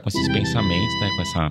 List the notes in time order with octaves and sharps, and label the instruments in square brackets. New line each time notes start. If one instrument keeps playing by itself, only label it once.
[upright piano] E1 E2 C3 E3 G3 [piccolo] B5
[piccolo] A5
G5
A5
B5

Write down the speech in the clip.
com esses pensamentos, né, com essa